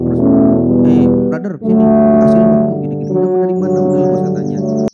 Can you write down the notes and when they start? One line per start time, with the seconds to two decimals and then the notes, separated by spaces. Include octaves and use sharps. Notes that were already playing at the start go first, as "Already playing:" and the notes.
Already playing: E2 B2
0.17 A3 C#4
0.66 G3 B3
1.63 G2 D3 F#3 A3
3.10 F#3
3.58 G2 D3 F#3
4.55 F#3 A3